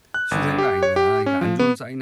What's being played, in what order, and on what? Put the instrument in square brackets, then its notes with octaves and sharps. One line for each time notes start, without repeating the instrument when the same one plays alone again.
[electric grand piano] F#6
G1
G4
C#5
G4
C#4
F3
B3